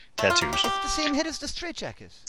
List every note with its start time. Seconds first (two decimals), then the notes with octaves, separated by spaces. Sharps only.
0.19 A3
0.30 F4
0.41 A#3
0.53 G4
0.64 G4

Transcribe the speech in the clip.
tattoos. Is it the same head as the straight jacket?